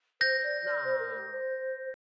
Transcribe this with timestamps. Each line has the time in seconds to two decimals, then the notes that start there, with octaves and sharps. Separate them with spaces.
0.21 C5 G6 A#6
0.42 D5
0.63 D5
0.83 C5
0.99 A#4
1.15 G4
1.30 C5